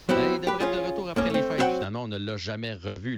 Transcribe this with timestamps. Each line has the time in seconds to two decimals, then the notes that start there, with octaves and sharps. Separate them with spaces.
0.09 F#3 B3 C4 E4 G4
0.47 G4 B4
0.60 C#4 F4 G#4
1.16 A2 A#3 C#4
1.30 A3 C4
1.58 F#3 C4 D#4 E4 F#5 G5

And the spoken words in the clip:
Hey, il devrait être de retour après les fêtes. Puis finalement, on ne l'a jamais revu.